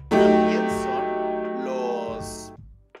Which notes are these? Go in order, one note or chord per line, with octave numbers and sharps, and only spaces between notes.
F#3 A3 D#4 G4